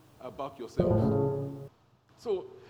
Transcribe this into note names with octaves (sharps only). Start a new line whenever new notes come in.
F3
A2
C#3